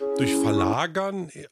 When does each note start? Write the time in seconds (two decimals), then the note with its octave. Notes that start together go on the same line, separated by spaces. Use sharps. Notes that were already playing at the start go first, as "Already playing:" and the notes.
Already playing: C#4 E4 G#4
0.57 C#6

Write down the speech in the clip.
durch Verlagern